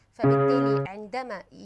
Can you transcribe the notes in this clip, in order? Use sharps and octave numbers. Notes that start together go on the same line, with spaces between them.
C#3